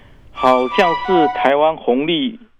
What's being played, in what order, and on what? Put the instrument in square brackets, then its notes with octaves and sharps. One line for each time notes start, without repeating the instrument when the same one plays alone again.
[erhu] D6
B5
F#5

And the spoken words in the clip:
好像是台湾红利